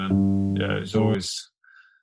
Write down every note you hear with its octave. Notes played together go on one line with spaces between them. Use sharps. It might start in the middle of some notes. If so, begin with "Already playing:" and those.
G2
A2